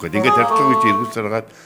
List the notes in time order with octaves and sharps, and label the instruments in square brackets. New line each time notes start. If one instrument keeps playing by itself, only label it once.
[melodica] F#3
G#4
A#3
A3